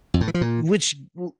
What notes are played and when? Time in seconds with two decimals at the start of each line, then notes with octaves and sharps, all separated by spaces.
0.14 F2
0.21 A2
0.28 E3
0.34 F3
0.41 A#2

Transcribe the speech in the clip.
which